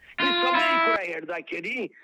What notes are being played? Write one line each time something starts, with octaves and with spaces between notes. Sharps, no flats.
F4
E4